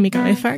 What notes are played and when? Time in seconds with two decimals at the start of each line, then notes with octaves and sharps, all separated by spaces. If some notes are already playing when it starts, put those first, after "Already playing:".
0.13 B3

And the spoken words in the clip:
mi cabeza.